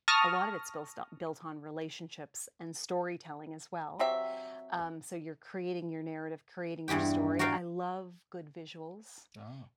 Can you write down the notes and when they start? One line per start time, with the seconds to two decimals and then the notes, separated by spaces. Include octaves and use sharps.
0.08 A5 C#6 D#6 F6 A#6
3.99 F#3 C4 G4 E5
6.88 E2 G2 E3 G4 G5
7.39 F#4 A#4 D5 F5 G5